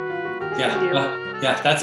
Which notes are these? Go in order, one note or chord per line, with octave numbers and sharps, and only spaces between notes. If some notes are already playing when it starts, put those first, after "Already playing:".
Already playing: F#4 B4
F4
F#4
G4 A#4
G#4
G4
F#4
A4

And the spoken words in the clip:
Yeah, do. well, yeah, that's